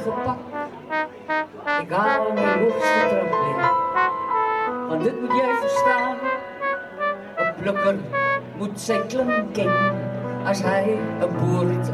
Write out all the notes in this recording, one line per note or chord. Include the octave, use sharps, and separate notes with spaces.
B3
D4
D#4
D#4
D4
C#4
D4
D#4
F4
F#4
A4
A#4
B4
C5
C#5
D5
E5
D5
C#5
D5
D#5
D5